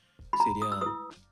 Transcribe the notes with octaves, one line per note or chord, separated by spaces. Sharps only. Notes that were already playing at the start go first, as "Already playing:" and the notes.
B5
A#5
D#6
E6
E4 B4 D#6